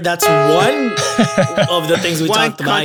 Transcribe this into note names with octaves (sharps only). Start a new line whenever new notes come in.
G#4 E5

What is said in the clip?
That's one of the things we One talked about.